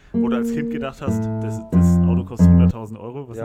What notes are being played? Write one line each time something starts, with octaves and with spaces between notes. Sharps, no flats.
A#3
A2
F2
F2